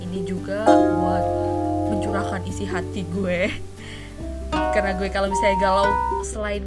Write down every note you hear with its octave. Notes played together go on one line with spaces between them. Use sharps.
D#4 F4 C5 D#5 F5 G#5
D#4 F#4
A#5
B4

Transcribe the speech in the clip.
ini juga buat mencurahkan isi hati gue karena gue kalau misalnya galau selain